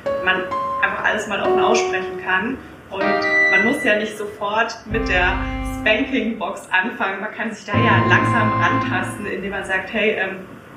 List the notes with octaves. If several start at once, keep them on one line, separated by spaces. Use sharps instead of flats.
C#5
C6
F#4
D#4 G4 F5
B6
G1 C2 C4 D6
A1 A#2 C4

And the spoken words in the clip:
man einfach alles mal offen aussprechen kann. Und man muss ja nicht sofort mit der Spanking-Box anfangen. Man kann sich da ja langsam rantasten, indem man sagt, hey, ähm,